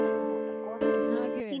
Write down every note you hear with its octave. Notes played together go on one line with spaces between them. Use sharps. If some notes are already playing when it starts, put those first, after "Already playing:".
Already playing: A3 D4 A4 C5
A3 D4 A4 C5